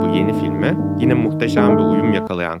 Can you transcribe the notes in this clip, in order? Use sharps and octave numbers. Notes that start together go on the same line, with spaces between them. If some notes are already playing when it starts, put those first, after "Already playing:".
Already playing: G2 A3
D#3
G2
D#3
G2
D#3
D#3
G2
G#3
D#3 A3
G2